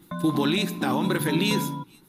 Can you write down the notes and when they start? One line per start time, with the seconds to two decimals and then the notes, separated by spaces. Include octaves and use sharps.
0.11 F3 C6
0.35 A3 D4
0.58 F3
0.81 A3 D4
1.04 D3 B5
1.27 F3 A#3 C#4 A#5
1.51 D3 B5